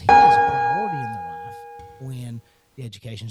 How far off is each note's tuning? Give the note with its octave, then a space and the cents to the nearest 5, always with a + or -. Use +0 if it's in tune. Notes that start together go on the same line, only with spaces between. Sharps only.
A#4 +25 G#5 -25